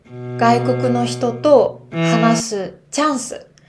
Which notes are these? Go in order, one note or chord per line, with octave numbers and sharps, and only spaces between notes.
B2
E3